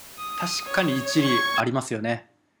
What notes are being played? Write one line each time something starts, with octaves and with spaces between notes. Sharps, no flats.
D#6
C#5
C#6 G#6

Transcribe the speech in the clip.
確かに一理ありますよね。